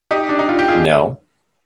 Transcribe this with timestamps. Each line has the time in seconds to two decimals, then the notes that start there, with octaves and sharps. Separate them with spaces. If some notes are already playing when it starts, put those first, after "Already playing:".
0.11 D#4 G4
0.29 D4
0.39 D#4
0.49 F4
0.59 G4
0.68 F4 G#4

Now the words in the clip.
No.